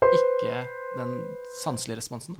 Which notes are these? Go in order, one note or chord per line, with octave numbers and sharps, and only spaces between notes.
B4 C5 C6